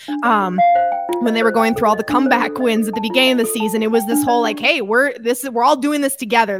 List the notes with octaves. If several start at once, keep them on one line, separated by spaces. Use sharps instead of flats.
D4
D5
G4
F5
C5
G5
F4
D#5
C5
G5
A4
D#5
D4
C5
A4
D#5
A4
A5
F4
D#5
A4
A5
G4
G5
D4
D5
G4